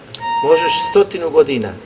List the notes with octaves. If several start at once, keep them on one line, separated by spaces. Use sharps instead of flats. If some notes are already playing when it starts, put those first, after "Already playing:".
A#5
A#5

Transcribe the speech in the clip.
Možeš stotinu godina